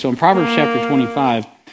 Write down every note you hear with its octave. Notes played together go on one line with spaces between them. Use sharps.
A#3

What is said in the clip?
So in Proverbs chapter 25